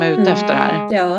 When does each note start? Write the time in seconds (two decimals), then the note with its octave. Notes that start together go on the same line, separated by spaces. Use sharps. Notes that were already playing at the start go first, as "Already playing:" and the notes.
Already playing: F#4
0.27 G#3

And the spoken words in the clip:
jag är ute Mm. efter här? Ja,